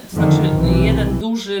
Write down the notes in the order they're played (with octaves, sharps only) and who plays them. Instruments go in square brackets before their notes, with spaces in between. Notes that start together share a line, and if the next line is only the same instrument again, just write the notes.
[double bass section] F2 D3 D#3 F3
B1 C3 E3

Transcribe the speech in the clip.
to znaczy jeden duży